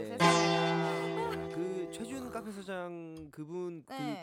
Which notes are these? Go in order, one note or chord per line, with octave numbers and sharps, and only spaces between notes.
E3 G4